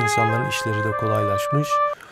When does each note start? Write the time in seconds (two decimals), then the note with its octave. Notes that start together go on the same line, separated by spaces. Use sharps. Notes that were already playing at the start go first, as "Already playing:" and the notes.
Already playing: G#4
0.29 C5
0.92 D5
1.70 D5